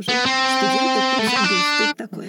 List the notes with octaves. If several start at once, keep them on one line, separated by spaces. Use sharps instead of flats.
B3
C4
A3
B3
C4
D4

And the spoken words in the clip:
уже студенты подзабыли, что это такое.